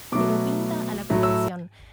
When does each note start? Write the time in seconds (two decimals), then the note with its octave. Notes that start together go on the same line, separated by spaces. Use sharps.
0.12 B2 F#3 A3 D6
1.10 A2 F#3 A3
1.23 E6